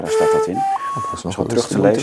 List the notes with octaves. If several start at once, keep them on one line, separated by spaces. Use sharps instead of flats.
A4
G5
C#6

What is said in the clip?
Daar staat dat in. Dat is nog wel terug te lezen.